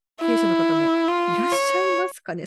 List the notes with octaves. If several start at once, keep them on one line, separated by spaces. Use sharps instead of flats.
E4
F4
C#5